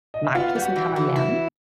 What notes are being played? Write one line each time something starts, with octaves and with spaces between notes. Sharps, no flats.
D#5
E5
B3 F4 F5
G3
F#4 F#5
E3
F#4 F#5
E3
E4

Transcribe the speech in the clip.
Marktwissen kann man lernen,